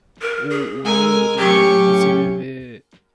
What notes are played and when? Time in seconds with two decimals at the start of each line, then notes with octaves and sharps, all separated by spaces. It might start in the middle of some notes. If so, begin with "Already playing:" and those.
0.22 A#4
0.50 G#4
0.85 G#3 A4 A#4 G#5
1.39 A1 A2 F#3 C#4 G4 C#6